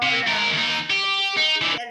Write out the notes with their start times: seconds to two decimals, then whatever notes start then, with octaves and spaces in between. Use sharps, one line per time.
0.03 C3
0.28 G#2 A#4
0.53 D#2 D#4
0.90 G4
1.37 D#4
1.61 D3 E3